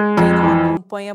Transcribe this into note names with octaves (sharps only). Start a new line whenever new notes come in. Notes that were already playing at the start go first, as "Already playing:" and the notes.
Already playing: G#3
F2
E3